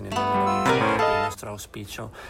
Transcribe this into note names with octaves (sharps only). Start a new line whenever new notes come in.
A3 B3
G3
F4 E6
C3 A#4 B4 D5 G#5
A2 C#4 A#4 C5
G#4 A4 D#5 F5 A5